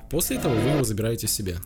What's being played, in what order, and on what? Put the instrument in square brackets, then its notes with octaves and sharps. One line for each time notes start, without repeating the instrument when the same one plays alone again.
[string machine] D3 F#3 B3 E4 D#5 F5